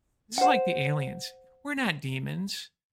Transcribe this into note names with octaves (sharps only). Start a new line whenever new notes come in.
C5 F#5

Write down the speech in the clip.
This is like the aliens. We're not demons